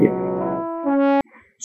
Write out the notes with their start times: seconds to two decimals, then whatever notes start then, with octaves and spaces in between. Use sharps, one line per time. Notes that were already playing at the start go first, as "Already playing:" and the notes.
Already playing: C#2 B2 F#3
0.39 E4
0.85 C#4